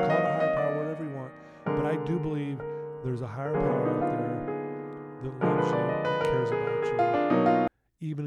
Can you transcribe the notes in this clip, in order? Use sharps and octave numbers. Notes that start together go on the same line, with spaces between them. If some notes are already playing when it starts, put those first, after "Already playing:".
Already playing: D#3 F#3 A#3 F5 F#5
D#5
F5
D#5
D5
D3 G#3 A#4
A#4
A#4
D3 F#3 A#3 G#4
B3
D4
D#4
F4
G#4
D3 F3 G#3 A#4
B4
D5
D#5
B4
A#4
G#4
A#4
G#4
F4
D4
B2 F#3 A#3 D#4
F4